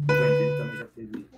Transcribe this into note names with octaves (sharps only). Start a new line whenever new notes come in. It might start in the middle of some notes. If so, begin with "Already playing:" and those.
Already playing: D3
B4